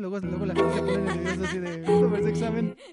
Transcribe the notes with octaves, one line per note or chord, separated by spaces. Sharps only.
E2 E3
E4 G4 B4 E5
F2 F3 D4 F4 G#4
E2 E3
E3
F3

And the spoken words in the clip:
Luego, luego la gente se pone nerviosa así de... Esto parece examen.